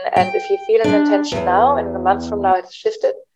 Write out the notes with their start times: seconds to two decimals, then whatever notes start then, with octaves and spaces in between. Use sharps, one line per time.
0.16 G5
0.84 D4
1.32 E2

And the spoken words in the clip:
And if you feel an intention now and in a month from now it's shifted,